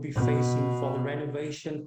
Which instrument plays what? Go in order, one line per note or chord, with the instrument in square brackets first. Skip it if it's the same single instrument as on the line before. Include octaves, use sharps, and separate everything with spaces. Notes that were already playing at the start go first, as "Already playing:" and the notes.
[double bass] B2